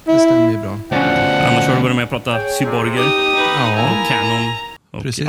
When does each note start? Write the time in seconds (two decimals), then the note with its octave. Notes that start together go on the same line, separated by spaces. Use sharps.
0.08 E4
0.92 D2 B2 F3 C#4 D5 F#5
2.33 G#4 C#5 G5
2.65 F2 C3
2.97 D#4 G4 D#6
3.34 D#4 B4
3.76 A#3 E4 G#5 A#5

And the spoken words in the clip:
Det stämmer ju bra. Mm. Annars har du varit med och pratat cyborger Ja, och Canon och precis.